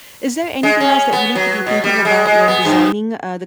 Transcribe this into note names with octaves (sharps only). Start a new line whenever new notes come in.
G#3
C#4
B3
F#3
B2
G3
G#3
G#3
B3
G2